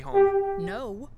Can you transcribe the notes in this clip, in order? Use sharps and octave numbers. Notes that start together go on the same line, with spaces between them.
G4